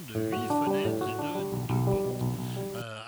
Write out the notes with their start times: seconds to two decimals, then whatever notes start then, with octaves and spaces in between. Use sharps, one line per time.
0.15 A2
0.32 F#4
0.50 D4
0.67 G3
0.85 A2
1.01 F#4
1.19 D4
1.35 G3
1.52 B1
1.70 B1
1.87 G3
2.05 B2
2.21 B1
2.39 B1
2.56 G3